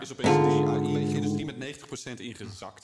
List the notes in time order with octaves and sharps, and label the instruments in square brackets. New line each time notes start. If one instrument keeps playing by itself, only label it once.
[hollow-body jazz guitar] G#2 D3 F4